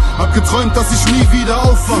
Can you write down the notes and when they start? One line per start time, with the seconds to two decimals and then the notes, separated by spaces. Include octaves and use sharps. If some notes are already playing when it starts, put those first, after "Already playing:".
0.18 D#2
0.68 A#1
0.93 G2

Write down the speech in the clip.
Hab geträumt, dass ich nie wieder aufwach.